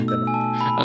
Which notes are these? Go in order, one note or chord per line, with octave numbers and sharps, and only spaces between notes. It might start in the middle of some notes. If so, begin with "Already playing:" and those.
Already playing: B2 A3 D#4 A4
E6
G#5
A5
B5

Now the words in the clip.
un tema. Han